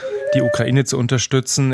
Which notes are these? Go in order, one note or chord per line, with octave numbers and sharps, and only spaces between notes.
C5
G#4
C#5
D5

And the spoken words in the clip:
die Ukraine zu unterstützen.